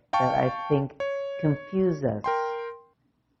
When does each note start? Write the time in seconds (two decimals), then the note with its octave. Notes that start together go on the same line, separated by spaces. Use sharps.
0.13 F5 G5 A5 C#6
1.00 C#5
2.24 A#4 G5 C6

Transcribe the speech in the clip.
that I think confuse us.